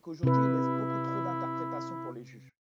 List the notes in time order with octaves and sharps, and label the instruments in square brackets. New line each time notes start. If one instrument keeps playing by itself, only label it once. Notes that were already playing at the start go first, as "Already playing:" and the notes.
[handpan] C3 B4 [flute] E4